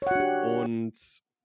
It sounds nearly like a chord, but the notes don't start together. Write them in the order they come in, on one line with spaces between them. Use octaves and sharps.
C#5 F#5 F#4 D4 G4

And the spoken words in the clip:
Und